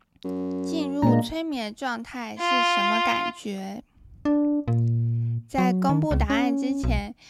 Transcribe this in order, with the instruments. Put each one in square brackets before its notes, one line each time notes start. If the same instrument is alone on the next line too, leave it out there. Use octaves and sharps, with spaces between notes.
[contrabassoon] F#2
[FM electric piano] A#2 D4 A#5 [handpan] G#3 A#3
[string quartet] F4
[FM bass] D4
A#2
F#3
D#3
C#2
C#4
B1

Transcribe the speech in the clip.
进入催眠状态是什么感觉？在公布答案之前，